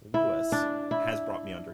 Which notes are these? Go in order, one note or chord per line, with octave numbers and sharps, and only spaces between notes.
E4
D4
E4